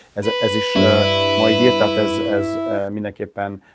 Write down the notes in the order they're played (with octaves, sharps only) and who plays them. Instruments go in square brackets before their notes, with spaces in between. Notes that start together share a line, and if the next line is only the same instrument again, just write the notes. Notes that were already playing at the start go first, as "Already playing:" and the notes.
[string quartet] B4
[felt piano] G2 [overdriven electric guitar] E4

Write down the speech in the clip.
Ez, ez is mai hír, tehát ez, ez mindenképpen